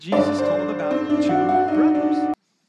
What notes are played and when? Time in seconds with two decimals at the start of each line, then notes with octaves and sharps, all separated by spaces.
0.12 G2 D3 D5
0.39 C5
0.91 C4
1.10 D4
1.29 F#4
1.49 F#4
1.68 D#4
1.95 D4